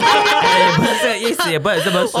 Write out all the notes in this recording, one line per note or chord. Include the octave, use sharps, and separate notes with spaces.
A#4
G#4
A#4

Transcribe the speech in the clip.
哎，也不是这个意思，也不能这么说。